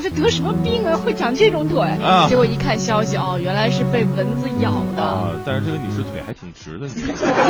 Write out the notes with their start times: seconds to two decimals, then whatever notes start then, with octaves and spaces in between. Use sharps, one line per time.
0.11 E2
0.30 E2
0.49 F#3
0.67 A3
0.85 F#3
1.03 A3
1.22 A3
1.40 D#3
1.59 D#3
1.77 F#3
1.97 A3
2.15 F#3
2.34 C#3
2.52 F#3
2.70 F#3
2.89 C#3
3.08 C#3
3.26 C#3
3.45 C#3
3.64 F#3
3.81 C#3
4.00 C#3
4.19 B3
4.37 B3
4.56 G#2
4.74 F#3
4.93 F#4
5.12 G#2
5.30 F#4
5.49 G#2
5.67 F#4
5.86 G#2
6.04 C#4